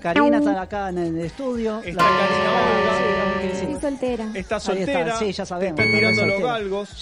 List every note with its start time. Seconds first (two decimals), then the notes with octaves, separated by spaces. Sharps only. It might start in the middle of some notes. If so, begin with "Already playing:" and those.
0.16 D4
1.99 F#3 G3 F4 A4 D5
5.79 A2 G#4 A4 C#7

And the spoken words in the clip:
Karina está acá en el estudio. Está Karina. Olga. Sí, aunque sí. Estoy soltera. Está soltera. está, sí, ya sabemos. Te está tirando los galgos.